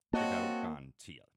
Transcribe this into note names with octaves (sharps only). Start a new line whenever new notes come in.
A#3 C4 F#4 C#5 D#5 A5